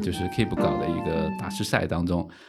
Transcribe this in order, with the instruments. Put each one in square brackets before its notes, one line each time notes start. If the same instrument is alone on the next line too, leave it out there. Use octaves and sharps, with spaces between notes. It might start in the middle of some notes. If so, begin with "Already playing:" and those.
[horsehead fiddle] D#4 G5
[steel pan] G3 A#3 D4 [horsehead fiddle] F4
[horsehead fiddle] A5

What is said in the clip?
就是 Keep 搞的一个嗯。大师赛当中